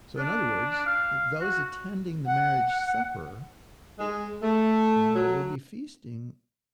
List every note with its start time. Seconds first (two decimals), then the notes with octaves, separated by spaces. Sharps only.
0.18 D4
0.86 F5
1.41 F#4
2.26 F#5
3.99 G#3
4.43 A3
5.16 F#3